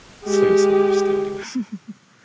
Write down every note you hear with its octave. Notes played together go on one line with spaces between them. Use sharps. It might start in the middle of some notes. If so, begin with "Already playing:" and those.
G#3 G4